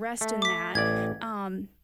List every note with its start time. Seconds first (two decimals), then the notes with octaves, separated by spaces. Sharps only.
0.21 A3
0.42 D6 B6
0.75 A1 D5 G#6